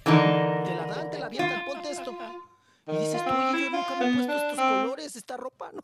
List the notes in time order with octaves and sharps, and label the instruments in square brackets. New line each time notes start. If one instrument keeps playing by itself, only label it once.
[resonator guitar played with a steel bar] D3 E3 A#3 D4 D#4
F4
[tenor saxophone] D#3
F4
C4
E4
F4
B3
D4
C4